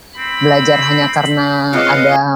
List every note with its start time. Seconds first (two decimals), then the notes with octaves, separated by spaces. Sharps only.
0.18 C4 B5
1.73 C#3 C4 F4 B4 D#5 F5 F#5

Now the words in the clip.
belajar hanya karena ada